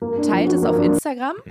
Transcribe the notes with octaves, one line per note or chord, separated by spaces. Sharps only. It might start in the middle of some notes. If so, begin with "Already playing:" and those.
A#3
D4
F3
F#4
A#3
D4